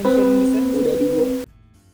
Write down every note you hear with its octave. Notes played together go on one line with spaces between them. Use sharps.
C4 B4